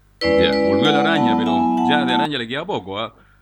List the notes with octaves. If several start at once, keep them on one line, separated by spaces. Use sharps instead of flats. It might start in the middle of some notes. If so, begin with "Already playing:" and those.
G#3 C#4 E4 B4 D5
B4 D5
D5 F#5
F#3 B3 E4 F#5 A5
E5 G#5
F#5 A5
A3 E4 F#5 A5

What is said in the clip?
Ya, volvió el Araña, pero ya de Araña le queda poco, ¿ah?